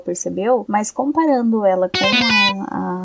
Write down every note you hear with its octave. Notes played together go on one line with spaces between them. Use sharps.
F#4
C5
B3
C5
B4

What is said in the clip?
percebeu, mas comparando ela com a,